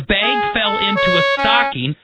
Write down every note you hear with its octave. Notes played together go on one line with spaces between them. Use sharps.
G#4
A4
C#5
C#4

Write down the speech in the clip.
bag fell into a stocking